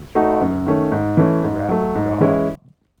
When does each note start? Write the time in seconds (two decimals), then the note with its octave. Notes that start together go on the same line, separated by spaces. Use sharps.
0.15 A3 D#4 F#4
0.41 F#2
0.66 D#3 A3 C#4
0.92 G#2
1.17 E3 A3 C#4
1.43 G#2
1.68 F#3 A3
1.95 G#2
2.20 E3 G#3 C#4 E4